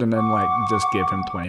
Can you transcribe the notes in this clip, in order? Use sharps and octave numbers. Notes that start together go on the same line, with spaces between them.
F#5 C#6 D6